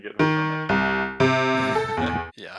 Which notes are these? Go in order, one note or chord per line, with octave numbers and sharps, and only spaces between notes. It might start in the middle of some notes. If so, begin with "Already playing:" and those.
D#3
C2
C3
A4
E2